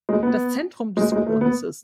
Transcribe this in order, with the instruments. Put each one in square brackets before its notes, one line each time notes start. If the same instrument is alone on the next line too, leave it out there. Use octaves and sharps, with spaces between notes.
[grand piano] G#3
B3
G#3
G#3
A3
B3